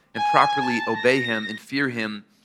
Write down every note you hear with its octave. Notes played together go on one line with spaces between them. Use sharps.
G#5
A5
A#6